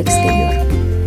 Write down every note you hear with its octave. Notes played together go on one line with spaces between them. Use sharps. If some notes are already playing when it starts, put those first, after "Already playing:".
F4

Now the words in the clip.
exterior.